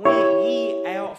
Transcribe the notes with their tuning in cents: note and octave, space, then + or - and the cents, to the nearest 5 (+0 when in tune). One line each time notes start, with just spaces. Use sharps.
E4 +0 G4 +0 C#5 +0